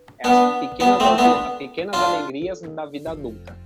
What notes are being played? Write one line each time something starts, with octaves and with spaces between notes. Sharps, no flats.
B3 D4
B3 D4
A3 C4
B3 D4
D4 F4